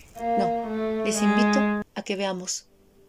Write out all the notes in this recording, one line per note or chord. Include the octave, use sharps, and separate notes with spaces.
A#3
A3
G#3